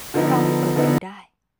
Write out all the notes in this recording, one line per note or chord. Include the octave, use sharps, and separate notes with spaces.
D3 F3 B3 D#4
D3 F3 B3 D#4